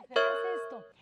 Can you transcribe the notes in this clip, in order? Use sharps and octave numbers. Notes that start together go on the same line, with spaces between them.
A#4 C#5 E5 C#6 F6 G#6